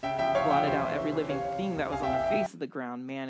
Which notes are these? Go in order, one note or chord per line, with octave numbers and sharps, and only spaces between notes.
C#3 E5 G5
F3 E5 G5
F3 C#5 F5
C#3 E5 G5
C3 C5 E5
E3
C#4
E3
C3 C#5 F5
C3
G3
C2
C2 F5 G#5
E5 G5
C2
E5 G5
E5 G5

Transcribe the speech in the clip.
He blotted out every living thing that was on the face of the ground, man